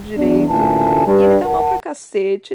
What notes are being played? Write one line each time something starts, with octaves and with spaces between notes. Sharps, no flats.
E2 D4
A1 D2 A#2 E3 G#5 A5
G2
A#4 F#5 A5